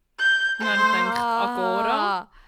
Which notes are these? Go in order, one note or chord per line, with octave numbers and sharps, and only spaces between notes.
G6
C5